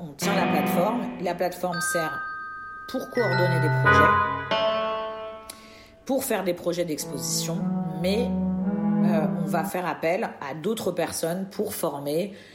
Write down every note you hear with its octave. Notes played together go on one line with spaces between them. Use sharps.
F3 G3 B3
D#6 G6
C3 F#6 A#6 B6
A5 F6
F#2 G#3 B4
A3
E3 A3
F#3
E2 F#3
E3 G#3
G3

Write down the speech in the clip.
On tient la plateforme. La plateforme sert pour coordonner des projets, pour faire des projets d'exposition, mais euh, on va faire appel à d'autres personnes pour former,